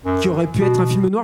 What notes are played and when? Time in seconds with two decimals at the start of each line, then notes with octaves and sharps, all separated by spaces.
0.05 F#2
0.59 B2